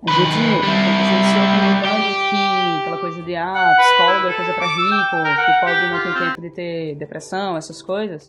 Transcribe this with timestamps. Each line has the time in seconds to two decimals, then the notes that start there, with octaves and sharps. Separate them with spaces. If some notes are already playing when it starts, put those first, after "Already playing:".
0.08 D#3 B4
0.63 G3 E4
1.85 G4
3.55 F#5
3.78 B4
4.07 E4
4.29 A4
4.60 D6
4.78 E6
4.91 G5
5.24 A#4
5.37 F#5
5.67 G4
5.93 F4
6.15 C4